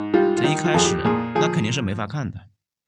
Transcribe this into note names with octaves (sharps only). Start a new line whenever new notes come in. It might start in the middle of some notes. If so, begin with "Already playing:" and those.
Already playing: G#2
G3 F4
F4
D#3 D#4
F4
F2 G#4
G4
A#2 G#4
F3 G#4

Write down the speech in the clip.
这一开始那肯定是没法看的，